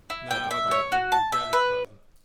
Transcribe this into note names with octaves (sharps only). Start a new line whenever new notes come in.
E4
G5
E5
C#5
F#4
A5
E5
B4